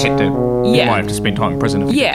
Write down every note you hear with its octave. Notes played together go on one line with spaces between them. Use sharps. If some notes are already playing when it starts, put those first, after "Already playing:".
Already playing: C#3
B2
G#2
C#3